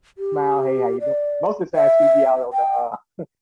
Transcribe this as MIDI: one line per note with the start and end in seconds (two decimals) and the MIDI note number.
0.18 0.97 67
1.01 1.52 74
1.76 2.36 76
2.53 2.77 79